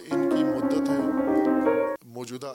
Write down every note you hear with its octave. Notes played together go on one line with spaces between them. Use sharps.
C#4 F4
C4 D#4
C#4
C4
C#4
C#4
C#4
C4 D#4
C4
C#4
D#4 G4
C4 D#4
C5
A#4 C#5